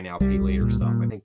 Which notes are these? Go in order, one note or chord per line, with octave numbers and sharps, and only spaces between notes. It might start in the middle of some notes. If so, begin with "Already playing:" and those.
C2 G3
C2
A#2
A#2